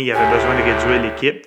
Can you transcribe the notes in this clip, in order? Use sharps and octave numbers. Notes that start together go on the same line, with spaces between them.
D2 A2 C3 G4 C#5 G#5